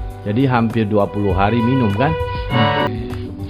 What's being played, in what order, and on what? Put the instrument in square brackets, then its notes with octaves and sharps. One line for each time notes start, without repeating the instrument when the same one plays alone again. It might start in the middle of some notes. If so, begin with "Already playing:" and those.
[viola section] B4
D3 A3 C#5 F#5 A#5 B5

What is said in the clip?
jadi hampir 20 hari minum kan? Hmm, oke.